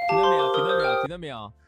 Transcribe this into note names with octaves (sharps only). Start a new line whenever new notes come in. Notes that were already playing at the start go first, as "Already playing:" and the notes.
Already playing: F5
G4 A5
C5 C6
A#4 D6
A#4 D#6
C5 D#6
G5 F6
D#6